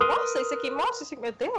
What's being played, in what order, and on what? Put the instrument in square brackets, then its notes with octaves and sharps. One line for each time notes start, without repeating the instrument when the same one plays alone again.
[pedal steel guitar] A#4 B4 C6 [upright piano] D#6